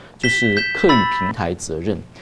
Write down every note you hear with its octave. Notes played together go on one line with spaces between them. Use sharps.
G6 B6 E7 G7
G6 B6 E7 G7
B5 E6 A6